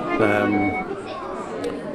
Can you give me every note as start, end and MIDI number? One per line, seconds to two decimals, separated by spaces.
0.05 0.14 65
0.18 0.48 66
0.50 0.78 78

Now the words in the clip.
um,